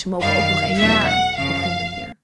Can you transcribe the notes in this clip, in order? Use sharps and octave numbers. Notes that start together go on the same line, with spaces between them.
F#2 D#3 G3 F5
E2 B2 F#3 A3 E5
F#5
F#2 C#3 F3 F5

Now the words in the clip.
Ze mogen ook nog even Ja. lekker op hun manier.